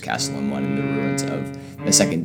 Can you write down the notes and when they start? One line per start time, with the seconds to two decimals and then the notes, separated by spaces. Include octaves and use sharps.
0.17 C#3
1.79 D3